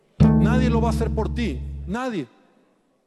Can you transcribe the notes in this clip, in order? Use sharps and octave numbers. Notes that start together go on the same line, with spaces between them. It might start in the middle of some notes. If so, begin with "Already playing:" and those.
C#2 D#3 F3 A3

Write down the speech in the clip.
Nadie lo va a hacer por ti. Nadie.